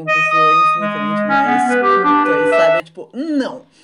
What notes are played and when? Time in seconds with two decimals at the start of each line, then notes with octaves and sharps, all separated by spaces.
0.08 D#5
0.31 D#6
0.80 G#3
1.29 C#4
1.45 B3
1.69 B4
1.83 G4
2.04 D4
2.25 B4
2.52 E5